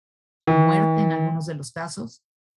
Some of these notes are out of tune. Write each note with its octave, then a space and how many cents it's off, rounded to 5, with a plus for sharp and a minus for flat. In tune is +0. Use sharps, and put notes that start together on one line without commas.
E3 -45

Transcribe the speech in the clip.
muerte en algunos de los casos,